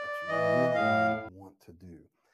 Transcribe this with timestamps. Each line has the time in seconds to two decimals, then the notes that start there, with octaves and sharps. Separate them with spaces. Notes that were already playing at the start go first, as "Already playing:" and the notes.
Already playing: D5
0.28 E3 D#5
0.74 A2 F5